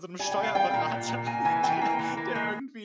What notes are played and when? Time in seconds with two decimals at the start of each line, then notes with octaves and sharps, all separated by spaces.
0.19 G3 G#5
0.32 G5
0.38 G3
0.43 F5
0.55 G3 G5
0.74 A#2
0.91 A#2
1.09 A#2
1.27 A#3 G#5
1.45 E3 G#5
1.63 E3 G5
1.72 G#5
1.81 A#3 G5
1.99 E3
2.17 A#3
2.35 G#3